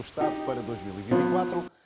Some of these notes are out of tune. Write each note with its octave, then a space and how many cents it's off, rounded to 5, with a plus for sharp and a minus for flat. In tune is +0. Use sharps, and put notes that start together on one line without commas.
D#4 +0 G4 +0
F3 +40 B3 +0 F4 +0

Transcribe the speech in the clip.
Estado para 2024